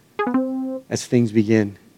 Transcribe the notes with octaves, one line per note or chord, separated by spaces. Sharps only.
G#4
B3
C4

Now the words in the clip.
as things begin